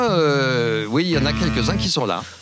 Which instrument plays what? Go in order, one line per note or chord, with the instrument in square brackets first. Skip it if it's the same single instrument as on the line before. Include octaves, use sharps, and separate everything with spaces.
[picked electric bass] D#3
[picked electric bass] C#2 C#3 [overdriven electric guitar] A2